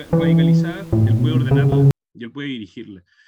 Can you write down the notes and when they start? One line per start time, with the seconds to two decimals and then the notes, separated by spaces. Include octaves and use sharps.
0.13 E3
0.93 A2
1.06 A#2
1.18 B2
1.32 C3
1.51 C#3
1.72 C#3